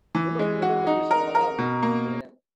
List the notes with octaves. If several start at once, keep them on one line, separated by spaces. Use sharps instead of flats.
E3
G#3
F#4
D#4
A#4
A#4
B2
A#3